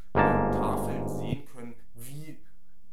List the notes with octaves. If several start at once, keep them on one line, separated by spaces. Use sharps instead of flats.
G1 G#2 A#3 A5